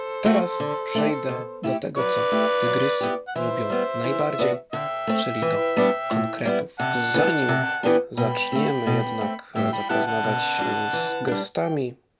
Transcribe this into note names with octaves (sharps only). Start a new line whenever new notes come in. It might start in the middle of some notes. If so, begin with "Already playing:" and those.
Already playing: A4 C5
A3 C4 F#4
D3
A3 D4 G4
B2
A3 E4 G4
F#3 B4 D5
A3 E4 G4
F#3
B3 E4 G4
F#5
E3 C5 E5
G3 B3
E3
B3 D4 F#4
D3 E5 G5
A3 C4
E3
G3 B3 D4
A2
G3 B3 E4
C3 F#5 A5
E3 B3
C3
E3 B3 D4 G4
B2 G5 B5
A3 C4
B2
A3 C4
A2 E5 G5
G5 B5
G3 B3 E4 G4 F#5 A5
F#5 A5
B2
G3 D4 F#4
E3
G3 D4
G5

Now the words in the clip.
Teraz przejdę do tego, co tygrysy lubią najbardziej, czyli do konkretów. Zanim zaczniemy jednak zapoznawać się z gestami